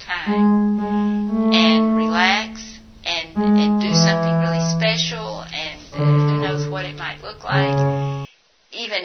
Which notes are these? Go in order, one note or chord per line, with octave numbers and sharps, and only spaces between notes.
G#3
G#3
A3
G#3
E3
D3
C#3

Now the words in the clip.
time and relax and and do something really special, and uh, who knows what it might look like, even